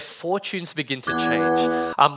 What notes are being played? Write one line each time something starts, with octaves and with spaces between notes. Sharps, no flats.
E2 B3 D6 F#6 G#6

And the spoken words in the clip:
fortunes begin to change. Um,